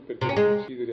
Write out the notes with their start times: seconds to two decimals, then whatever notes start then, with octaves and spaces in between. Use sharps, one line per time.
0.21 C3
0.29 C#4
0.36 G#3